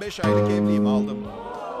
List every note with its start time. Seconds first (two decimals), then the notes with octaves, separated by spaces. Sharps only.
0.23 G#2